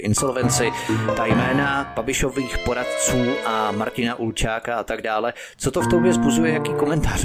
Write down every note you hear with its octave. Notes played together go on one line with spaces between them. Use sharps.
D6
C2
A#5
A2
C5
C#2
F2 E5 C6
D#4 B4 C#5
A3
A#2 A#3 A#5 G6
D3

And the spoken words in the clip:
insolvenci. Ta jména Babišových poradců a Martina Ulčáka a tak dále. Co to v tobě zbuzuje, jaký komentář